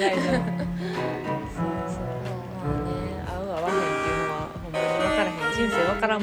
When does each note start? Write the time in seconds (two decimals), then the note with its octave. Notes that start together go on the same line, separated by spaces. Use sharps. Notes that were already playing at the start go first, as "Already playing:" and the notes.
0.13 E2 F3 A3 D4 C6
0.27 C#3 F3 F5
0.95 C3 E3 B3 D#4 F#4 G#4
1.24 C#3 G3 A3 B3 D#4
1.55 E3 F#3
1.94 B2
2.61 B1 D3
2.97 E2
3.67 A#2 C#3 D#4 G4
4.74 C3 C4 F#4 B4 C#5 D#5
4.99 D4 D#4
5.41 A#4
5.72 A2 D#3 A3 A4 E5 F5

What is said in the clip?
大丈夫そうそうまあね合う合わへん。っていうのはほん。まに分からへん。人生分からん。